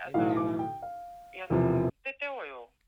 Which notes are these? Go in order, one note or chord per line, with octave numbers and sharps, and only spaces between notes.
B1 A2 E3 F5
D6
G5
F5
E1 E2 C3 F3